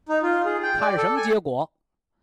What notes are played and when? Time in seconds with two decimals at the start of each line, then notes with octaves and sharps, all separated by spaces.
0.09 D#4
0.23 F4
0.46 G#4
0.63 G5
0.81 D5
0.97 A4
1.16 G#5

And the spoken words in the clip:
看什么结果？